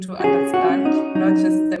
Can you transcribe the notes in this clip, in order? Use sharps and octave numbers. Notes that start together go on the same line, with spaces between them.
F#4
C#4 G#4
F#4
C#4
D#4
F#3 D#4